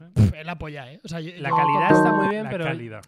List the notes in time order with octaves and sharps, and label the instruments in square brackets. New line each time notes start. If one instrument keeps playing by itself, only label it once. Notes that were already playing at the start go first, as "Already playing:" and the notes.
[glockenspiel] A5 C6 C#6
[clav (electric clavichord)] D#3 F#3 D#4 [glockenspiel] G6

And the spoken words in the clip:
¿eh? Pff, Es la polla, ¿eh? O sea, yo- La yo calidad cuando- está muy bien, La pero calidad.